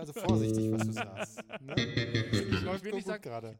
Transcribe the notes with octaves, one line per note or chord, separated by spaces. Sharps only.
A2
A#2
A#2
A2
G2
F#2